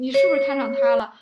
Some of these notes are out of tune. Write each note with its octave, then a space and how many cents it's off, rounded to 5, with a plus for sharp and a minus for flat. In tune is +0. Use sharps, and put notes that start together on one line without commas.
C#5 -15